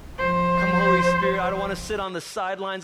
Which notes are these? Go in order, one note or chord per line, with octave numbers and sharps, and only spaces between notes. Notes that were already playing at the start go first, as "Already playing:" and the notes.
F3 C5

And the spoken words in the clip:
Come, Holy Spirit. I don't want to sit on the sidelines.